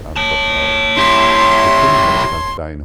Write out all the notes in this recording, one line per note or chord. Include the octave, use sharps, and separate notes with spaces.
C#5 A5
E4 G4 C6